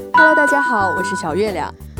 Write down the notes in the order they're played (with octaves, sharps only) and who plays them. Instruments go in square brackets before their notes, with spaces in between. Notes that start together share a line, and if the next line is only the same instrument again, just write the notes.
[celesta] B5 F#6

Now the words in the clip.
Hello，大家好，我是小月亮。